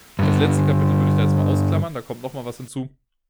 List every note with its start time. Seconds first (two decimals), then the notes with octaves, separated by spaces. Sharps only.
0.19 G2 D3